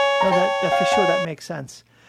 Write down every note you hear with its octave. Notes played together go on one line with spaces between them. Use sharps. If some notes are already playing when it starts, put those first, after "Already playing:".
Already playing: C#5 G#5
A#5
C#5 G5 A5
F5 G5
F#5 G#5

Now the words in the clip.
no, that, that for sure that makes sense.